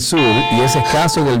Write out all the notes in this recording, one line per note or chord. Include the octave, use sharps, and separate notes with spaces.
F4 A4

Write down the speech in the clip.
Sur y es escaso en el